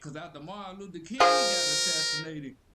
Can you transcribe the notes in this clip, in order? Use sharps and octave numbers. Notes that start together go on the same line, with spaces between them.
F3 G#4 A#4 C5